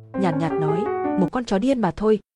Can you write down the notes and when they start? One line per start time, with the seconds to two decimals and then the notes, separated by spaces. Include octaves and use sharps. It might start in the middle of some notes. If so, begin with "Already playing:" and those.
Already playing: A2
0.14 C4
0.32 C#4
0.50 G4
0.68 G#4
0.86 F#4
1.04 D4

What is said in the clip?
nhàn nhạt, nhạt nói, một con chó điên mà thôi,